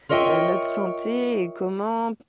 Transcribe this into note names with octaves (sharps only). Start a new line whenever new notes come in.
F4 A#4 C#5 D#5 E5 G5